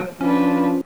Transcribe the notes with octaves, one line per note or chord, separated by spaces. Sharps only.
F3 C#4 D4 B4